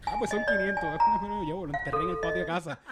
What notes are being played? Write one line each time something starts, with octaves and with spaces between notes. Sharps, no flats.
G#5
D#5
D5
G#5
A#5
F5
A4
D#5